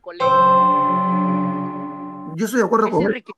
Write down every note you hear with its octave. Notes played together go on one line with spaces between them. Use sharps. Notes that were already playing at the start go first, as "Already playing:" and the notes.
C#3 F#3 D4 C5 G5 C6 E6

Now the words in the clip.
colegio. Yo estoy de acuerdo con él